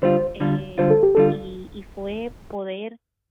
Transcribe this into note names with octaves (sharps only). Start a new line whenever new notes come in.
D3 G3 F4 C5
D3 G3 F4
D3 G3 F4 C5
A4
G4
D3 G3 F4 A4